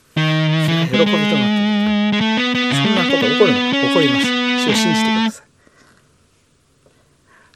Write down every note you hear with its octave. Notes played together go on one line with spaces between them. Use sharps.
D#3
E3
G#3
G#3
G#3
A3
B3
B3
C#3
A3
B3
C#4
B3
C#4
B3
G#3
A3